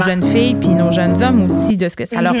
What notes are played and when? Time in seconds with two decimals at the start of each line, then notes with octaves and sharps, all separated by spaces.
0.22 G#2 C#3 C#4
0.64 E3
1.07 F#2
1.48 C#3 E3